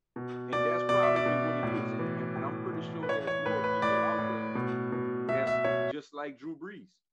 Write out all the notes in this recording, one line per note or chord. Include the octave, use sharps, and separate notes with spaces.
B2
B2 D5
B2 D5
E5
D5
B2
A2
E3
A2
E3
B4
E3 C#5
C#5
A2 B4
B4
A2 D5
A2
B2
B2
B2 E5
E5
B2 C#5